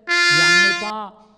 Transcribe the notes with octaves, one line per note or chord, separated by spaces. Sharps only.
F4